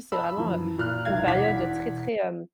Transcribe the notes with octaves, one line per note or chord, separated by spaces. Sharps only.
A5 B5 E6
F#2 E3 F3
A#2 F6 F#6
F1 C2 E4 F5 G#6
E1 E4 F#5 D6 B6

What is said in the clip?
C'est vraiment une période très très